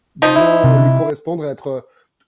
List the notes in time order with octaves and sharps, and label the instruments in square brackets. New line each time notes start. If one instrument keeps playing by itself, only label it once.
[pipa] F3 D#4
[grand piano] E4
[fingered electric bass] C3